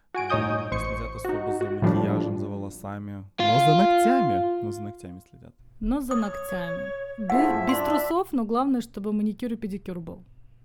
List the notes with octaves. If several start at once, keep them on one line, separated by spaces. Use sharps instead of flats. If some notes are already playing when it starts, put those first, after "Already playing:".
F#4 G#5 D7
A2 D#4 C#5 D#5 D#6 G6
A1 C5 C#6 C#7
D#4 F#4
F#4
A2 F3 G3 D4
F4
C#5 D#6
A2 C#3 F3 E4 E5 F#5
D4 C6